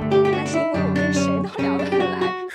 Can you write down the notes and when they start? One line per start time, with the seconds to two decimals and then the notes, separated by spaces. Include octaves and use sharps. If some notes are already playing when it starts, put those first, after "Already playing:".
Already playing: G2 D3 A3
0.12 G4
0.25 G4
0.33 F#4
0.46 D4
0.54 E4
0.74 F#2 D3 G3 D4
0.96 D4
1.16 C#4
1.58 F#2 C#3 G3 C#4
1.79 D4
1.92 G4
2.00 F#4
2.21 F#4